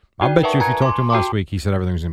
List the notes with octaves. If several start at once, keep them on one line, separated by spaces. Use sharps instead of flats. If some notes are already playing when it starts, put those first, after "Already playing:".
D#4 F#4 D5 G5
A#4 B4 E5 F#5 A5 C#6
G#5 A#5 F#6 G#6 C#7
C6 D6
F#4 G5 A5 C6 D6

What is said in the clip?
I bet you if you talked to him last week, he said everything was going